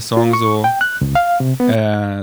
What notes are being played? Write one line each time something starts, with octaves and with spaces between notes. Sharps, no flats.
F4
C#6
G5
F#6
C#2
F5
C3
B3